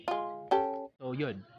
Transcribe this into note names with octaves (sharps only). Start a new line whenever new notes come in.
G#3 F4
C#4 G4 A4